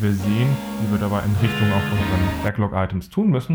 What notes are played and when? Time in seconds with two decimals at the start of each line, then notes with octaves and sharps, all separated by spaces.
0.20 C#2 A#3 C#5
1.38 B2 D3 G#3 F4
1.96 D#2 A#3 C#4 D#4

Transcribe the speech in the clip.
wir sehen, die wir dabei in Richtung auf unseren Backlog-Items tun müssen.